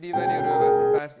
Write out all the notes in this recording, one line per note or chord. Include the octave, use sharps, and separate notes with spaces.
B2 G#3 C#4 G5
G5
G5
A#4
G#4
G#4